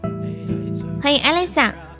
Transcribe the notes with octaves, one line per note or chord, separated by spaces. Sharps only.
A2 E3 G3 E5
A2 E3 G3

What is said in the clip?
欢迎艾丽莎，